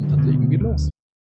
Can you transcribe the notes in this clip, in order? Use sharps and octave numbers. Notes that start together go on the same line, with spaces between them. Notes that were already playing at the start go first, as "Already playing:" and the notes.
Already playing: D3 F#3
B2
D2